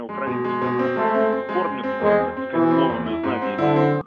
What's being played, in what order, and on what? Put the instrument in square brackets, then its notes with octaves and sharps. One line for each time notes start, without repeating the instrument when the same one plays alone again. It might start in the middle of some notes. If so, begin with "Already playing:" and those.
[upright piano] G#3
B2
G#3
B2
C4
[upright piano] G#3 [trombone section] A3
[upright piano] C4
C4
G#3
G#3
C4
[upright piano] E2 [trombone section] G#3
[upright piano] C4
C4
[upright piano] B2 [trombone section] E3
[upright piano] C4
E2
E4
G#2
C4
[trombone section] D3 [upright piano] E4
[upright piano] C4